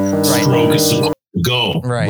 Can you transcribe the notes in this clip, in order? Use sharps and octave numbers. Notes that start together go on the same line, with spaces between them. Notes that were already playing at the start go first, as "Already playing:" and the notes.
Already playing: G2
D#3
D#3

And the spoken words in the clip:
Right. stroke is supposed to go Right.